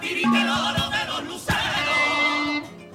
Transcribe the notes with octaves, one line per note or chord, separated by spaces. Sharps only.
A#3 C#6 D6
D4